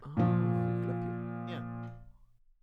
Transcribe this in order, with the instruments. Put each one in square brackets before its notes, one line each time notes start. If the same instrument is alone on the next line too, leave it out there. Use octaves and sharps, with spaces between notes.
[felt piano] A#2 F3